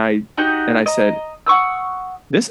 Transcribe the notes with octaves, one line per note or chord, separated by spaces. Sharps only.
D#4 F#4 G4 D#5
D#5 A#5
F#5 C#6 D#6 E6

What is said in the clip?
I and I said, this